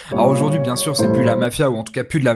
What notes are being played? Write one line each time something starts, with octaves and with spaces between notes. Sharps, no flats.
A#2 G3 C#5
C#5
C#5
A2 E3 G3 C5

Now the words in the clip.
Alors aujourd'hui, bien sûr, c'est plus la mafia, ou en tout cas plus de la